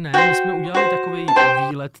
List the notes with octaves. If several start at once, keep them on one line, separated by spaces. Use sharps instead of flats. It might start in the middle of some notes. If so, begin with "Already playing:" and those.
F#4 C5 G5
F#4 C5
A5
G4 C5 G5